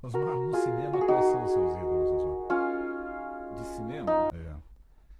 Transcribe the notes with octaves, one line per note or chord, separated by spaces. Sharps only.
F#4 A#4
F4 G#4
F#4
G#4
D#4 F#4
C#4 F4
D#4